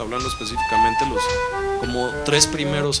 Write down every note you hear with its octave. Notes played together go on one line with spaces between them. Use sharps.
D#6
A5
B4
G4
F#6
D3
D#4
F#3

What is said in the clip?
hablando específicamente, los como tres primeros